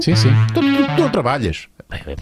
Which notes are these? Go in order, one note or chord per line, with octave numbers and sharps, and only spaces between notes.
A2
C#4
D3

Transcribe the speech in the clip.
Sim, sim. Tu, tu- tu não trabalhas.